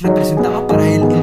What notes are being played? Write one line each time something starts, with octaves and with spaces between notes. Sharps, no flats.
F#3 D#4 G#4 C#5
B2 B3 G#4
G#2 D#3 F#3 D#4 G#4
D#3 B3 G#4